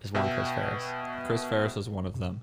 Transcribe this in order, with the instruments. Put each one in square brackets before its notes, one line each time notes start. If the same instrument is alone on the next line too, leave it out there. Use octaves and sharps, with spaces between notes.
[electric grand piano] B2 F#4 E5 G5